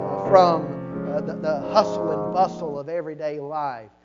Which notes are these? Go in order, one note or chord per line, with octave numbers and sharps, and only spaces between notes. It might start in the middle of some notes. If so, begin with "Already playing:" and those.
Already playing: G2 C3 F3 A3 C#4
C3 F3 A3 C#4
F3 G#3 C#4
G#2 F3 G#3 C#4
F3 A#3 D#4